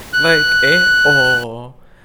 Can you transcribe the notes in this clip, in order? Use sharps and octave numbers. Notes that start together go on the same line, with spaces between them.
F#6